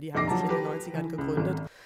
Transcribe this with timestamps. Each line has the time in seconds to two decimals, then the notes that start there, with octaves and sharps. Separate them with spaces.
0.14 F1 A#1 D#4 D6 A#6 C7
0.27 F3 F#3 A5 A#5
0.49 G4 B4
0.94 E3
1.18 C#2
1.37 G#1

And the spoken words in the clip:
Die haben sich in den 90ern gegründet,